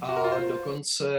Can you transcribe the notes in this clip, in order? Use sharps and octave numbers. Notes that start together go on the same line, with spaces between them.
F#4
A#4
F4
C5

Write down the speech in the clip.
a dokonce